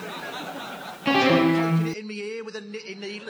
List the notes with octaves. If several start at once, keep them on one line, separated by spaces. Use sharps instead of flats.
C#4
G4
C4
E3